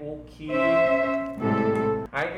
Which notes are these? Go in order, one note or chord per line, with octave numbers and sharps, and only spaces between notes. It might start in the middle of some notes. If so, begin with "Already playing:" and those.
C#4 C5 E5
A2 C3 G3 G#3 A4